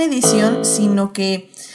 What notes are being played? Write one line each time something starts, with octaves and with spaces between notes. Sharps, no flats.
A1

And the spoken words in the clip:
edición, sino que